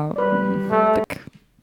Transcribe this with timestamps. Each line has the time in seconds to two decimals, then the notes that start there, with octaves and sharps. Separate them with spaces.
0.16 G3 B4 D5
0.71 A3